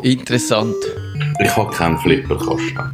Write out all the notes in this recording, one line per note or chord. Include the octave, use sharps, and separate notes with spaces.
D#4
G4
A4
G2
D3
F5
D6
A#5
C#4
D#2
E4
F6